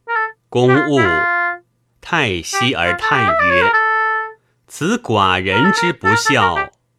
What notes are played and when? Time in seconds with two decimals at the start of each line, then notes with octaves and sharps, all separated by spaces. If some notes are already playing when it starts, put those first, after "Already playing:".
0.09 A#4
0.16 A4
0.69 G4
0.75 F4
0.98 E4
1.06 F4
2.54 G4
2.85 F4
3.03 A4
3.14 G4
3.29 E5
3.40 D5
3.51 C#5
3.62 A#4
3.73 A4
5.52 A#4
5.65 A4
5.77 A#4
6.05 A4
6.12 A#4
6.26 A4
6.41 A#4
6.56 G4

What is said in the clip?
公务太息而叹曰：“此寡人之不孝。